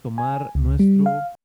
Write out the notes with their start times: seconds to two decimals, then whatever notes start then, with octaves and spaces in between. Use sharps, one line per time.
0.18 G#5
0.55 C#2
0.79 G3
1.06 F5